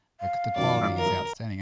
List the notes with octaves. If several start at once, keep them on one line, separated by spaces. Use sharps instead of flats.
F5
F#2 D#3 F3 D5
A#4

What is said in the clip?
the, the quality Absolutely. is outstanding.